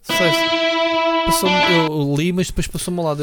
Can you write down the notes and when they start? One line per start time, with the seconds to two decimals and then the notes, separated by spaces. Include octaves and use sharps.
0.10 E4
1.46 D4
1.63 E4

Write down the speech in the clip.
Sexta. Passou eu li, mas depois passou-me ao lado.